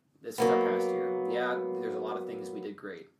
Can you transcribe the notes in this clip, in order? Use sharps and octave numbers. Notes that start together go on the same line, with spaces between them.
F#3 A#3 B3